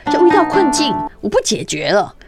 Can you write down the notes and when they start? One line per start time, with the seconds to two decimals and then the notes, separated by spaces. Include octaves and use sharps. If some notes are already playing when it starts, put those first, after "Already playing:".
0.06 F#3 D4
0.30 B2 D#4
0.53 A3 D4
0.77 A3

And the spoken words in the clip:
就遇到困境，我不解决了。